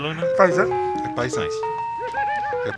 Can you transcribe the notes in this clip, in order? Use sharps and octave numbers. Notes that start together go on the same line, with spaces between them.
C5
F#4
G#5
D#4
A4
A#5
A#5
G#5
B4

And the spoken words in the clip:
Luna? Paisa. Es paisa. Nice. Es